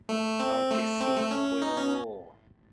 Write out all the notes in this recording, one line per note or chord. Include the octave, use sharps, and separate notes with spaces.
A3
C4
A3
C4
A3
C#4
D#4
C#4